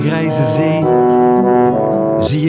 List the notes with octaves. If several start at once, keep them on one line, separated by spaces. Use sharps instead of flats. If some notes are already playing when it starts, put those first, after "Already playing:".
D#3
B2
B2
A2